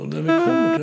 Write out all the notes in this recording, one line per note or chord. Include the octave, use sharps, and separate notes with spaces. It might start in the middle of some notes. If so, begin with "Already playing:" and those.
E4
F4
E4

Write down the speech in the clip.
Och när vi kommer till